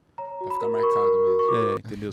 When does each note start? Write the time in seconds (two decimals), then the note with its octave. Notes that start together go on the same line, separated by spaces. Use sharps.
0.18 C#5 A#5
0.41 F#4
0.50 B5
0.61 A#4
0.83 A#4 C#6
1.05 A#4
1.26 F#4
1.39 C#6
1.48 F4 D6